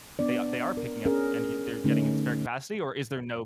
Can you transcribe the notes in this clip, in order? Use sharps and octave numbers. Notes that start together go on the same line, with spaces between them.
B3 D4 D5
A#4
C#4 G#4 A#4
D3 A3 C#4 D#4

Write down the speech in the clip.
they they are picking up and they're getting in spare capacity, or is there no